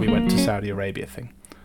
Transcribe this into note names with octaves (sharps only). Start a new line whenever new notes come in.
A#3
F#3
C#4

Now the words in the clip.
we went to Saudi Arabia thing?